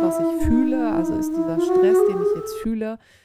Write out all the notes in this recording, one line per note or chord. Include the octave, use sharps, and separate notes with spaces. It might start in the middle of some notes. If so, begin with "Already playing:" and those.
Already playing: E4
D#4
E4
D#4
E4
F4
F#4
G#4
G4
G#4
A4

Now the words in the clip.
was ich fühle, also ist dieser Stress, den ich jetzt fühle,